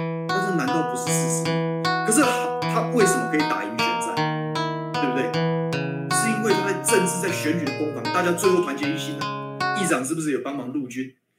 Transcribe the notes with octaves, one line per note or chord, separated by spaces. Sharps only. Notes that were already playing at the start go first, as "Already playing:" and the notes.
Already playing: E3
F#4
B3
E3
E3
F#4
B3
E3
F#4
D#4
A#3
D#3
E4
B3
E3
C#3
F#4
D#4
A#3
A#2
G#4
D#4
G#3
C#3
G#3
F#4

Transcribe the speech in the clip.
但是难道不是事实吗？可是好，他为什么可以打赢选战？对不对？”是因为他在政治、在选举的攻防，大家最后团结一心呢、议长是不是有帮忙陆军？